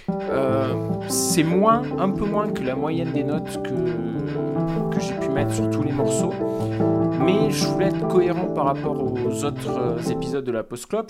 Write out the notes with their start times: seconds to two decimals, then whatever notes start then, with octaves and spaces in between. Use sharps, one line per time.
0.08 G3
0.29 E4 A4
0.49 A2
0.69 E3 A3 E4
0.89 G3
1.10 C4 G4
1.30 G3
1.51 D4 A4
1.71 D3
1.91 C4 A4
2.12 E3
2.32 A3 D4 G4
2.53 G3
2.73 C4 A4
2.93 C3
3.14 A3 D4 G4
3.34 G3
3.54 D4 G4
3.74 E3
3.95 A3 C4
4.15 D3
4.35 C4 E4 A4
4.56 E3
4.76 A3 E4 G4
4.96 G3
5.17 E4 G4
5.37 A2
5.58 A3 E4
5.78 C3
5.98 A3 E4 A4
6.19 G3
6.39 E4 A4
6.60 A2
6.80 E3 G3 E4 A4
7.00 E3
7.20 C4 E4 G4
7.41 D3
7.61 G3 E4 G4
7.81 E3
8.02 A3 E4 G4
8.23 E3
8.43 A3 D4 G4
8.63 D3
8.83 A3 C4 G4
9.04 A2
9.24 A3 E4 A4
9.44 C3
9.65 A3 D4 G4
9.85 E3
10.05 G3 C4 A4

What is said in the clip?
Euh, c'est moins, un peu moins que la moyenne des notes que, j'ai pu mettre sur tous les morceaux. Mais je voulais être cohérent par rapport aux autres euh, épisodes de la Post-Club.